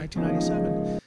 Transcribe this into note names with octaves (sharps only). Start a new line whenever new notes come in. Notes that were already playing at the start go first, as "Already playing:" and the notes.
C#3 F3 G#3 A#3 D#4 G#4